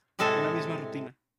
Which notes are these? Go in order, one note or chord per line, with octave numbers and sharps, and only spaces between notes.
A2 C3 G#3 A4 G#5 A5